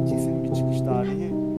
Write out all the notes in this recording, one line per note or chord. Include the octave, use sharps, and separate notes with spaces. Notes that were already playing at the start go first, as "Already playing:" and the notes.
Already playing: C3 E3
C3
C3
G3
D#4